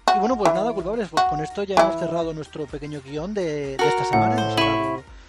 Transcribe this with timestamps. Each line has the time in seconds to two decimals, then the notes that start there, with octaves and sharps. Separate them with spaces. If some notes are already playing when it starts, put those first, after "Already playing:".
0.08 F#4
0.45 E3
1.17 F#4
1.77 E3 E4
3.79 F#4 A#4 A#5
4.13 A2 A3 F#5
4.38 C5
4.57 E4 C#6 D#7 F#7